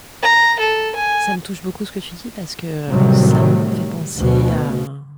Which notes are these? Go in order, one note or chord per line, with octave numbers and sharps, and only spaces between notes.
A#5
A4
G#5
A2 C3 D#3 F#3 G3 A3
D2 B2